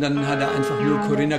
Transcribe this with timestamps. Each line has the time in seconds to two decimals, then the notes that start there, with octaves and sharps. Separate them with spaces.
0.17 A3 G#4
0.79 G#3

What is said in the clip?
dann hat er einfach nur Corinna